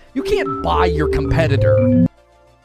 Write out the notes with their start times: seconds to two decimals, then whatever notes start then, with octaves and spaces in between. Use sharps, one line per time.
0.18 G4
0.32 C#4
0.46 E6
0.58 D2
0.74 A4
0.95 G4
1.11 C#4
1.25 B2
1.41 G#2
1.58 C5
1.78 B3
1.92 F3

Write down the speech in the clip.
You can't buy your competitor.